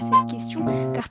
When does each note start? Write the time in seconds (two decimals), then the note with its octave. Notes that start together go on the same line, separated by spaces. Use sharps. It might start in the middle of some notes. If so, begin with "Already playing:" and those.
Already playing: A#2
0.13 C6
0.59 A#2
0.66 C3